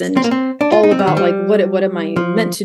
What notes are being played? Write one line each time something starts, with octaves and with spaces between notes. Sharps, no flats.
C4
A#3
C4
D4
F4
D#4
C4
G3
D#3
G3
F3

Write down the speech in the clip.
and all about like what what am I meant to